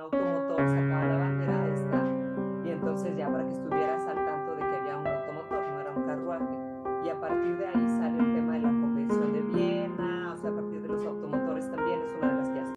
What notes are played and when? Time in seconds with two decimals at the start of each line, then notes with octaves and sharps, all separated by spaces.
0.13 C#4
0.58 C#3
1.02 C#3
1.48 G3
1.93 C4
2.37 G3
2.82 G3
3.27 C4
3.71 G4
4.16 G4
4.61 G4
5.05 E5
5.51 G4
5.96 C4
6.40 C4
6.85 G4
7.29 F4
7.75 A#3
8.19 A#3
8.64 A#3
9.09 G#3
9.54 F3
9.99 F3
10.43 G#3
10.89 G#3
11.33 C4
11.78 A#4
12.22 C4